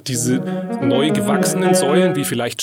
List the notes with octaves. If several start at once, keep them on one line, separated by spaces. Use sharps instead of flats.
D#3
D#3
F#3
F#3
F#3
A#3
C#4
A#3
G#3
G#3
F#3
D#3
F#3
F#3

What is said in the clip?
diese neu gewachsenen Säulen, wie vielleicht